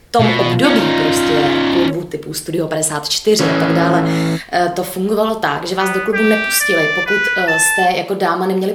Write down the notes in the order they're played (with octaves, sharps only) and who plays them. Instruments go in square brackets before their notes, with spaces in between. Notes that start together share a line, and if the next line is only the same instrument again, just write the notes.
[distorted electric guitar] B2 [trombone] F4
[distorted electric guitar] C#4 D#4
[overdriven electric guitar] E3 C#4
[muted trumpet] B3
G4
D5
B4
A5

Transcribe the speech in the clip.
tom období prostě klubu typu Studio 54 a tak dále, eh, to fungovalo tak, že vás do klubu nepustili, pokud eh, jste jako dáma neměli